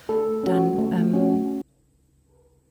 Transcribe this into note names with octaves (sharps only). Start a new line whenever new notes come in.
A3 A4
C#4 F#4
A3
C#4 F#4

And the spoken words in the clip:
dann ähm,